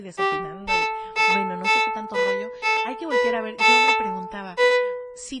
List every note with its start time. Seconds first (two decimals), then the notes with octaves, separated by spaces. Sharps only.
0.18 G4
0.68 A4
1.16 A4
1.65 A4
2.14 B4
2.63 A4
3.11 B4
3.60 A4
4.58 B4